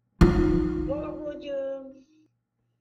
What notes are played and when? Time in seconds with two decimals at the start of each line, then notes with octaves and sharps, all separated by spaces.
0.21 D#4 F4